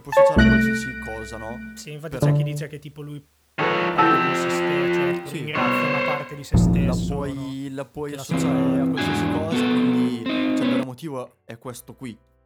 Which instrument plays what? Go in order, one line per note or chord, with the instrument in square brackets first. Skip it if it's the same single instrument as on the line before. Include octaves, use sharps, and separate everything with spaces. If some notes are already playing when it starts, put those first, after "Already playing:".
[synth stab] C#5 A5
C2 A3 F#6 A#6 D7
D3
[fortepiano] D#3 A4 B4 [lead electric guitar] F3 C#5
[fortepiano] E3 F#4 A4 [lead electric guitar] F3 G5 [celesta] A5 E6
[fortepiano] C3
[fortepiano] C2 B2 [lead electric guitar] C5 C#5
[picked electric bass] G#1 D#2 A#2 F3
[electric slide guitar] E3 C4
E2 G#2 F#3 D4 F#4 G#5
B3 F#4 A4
C4 D#4
B3 C#4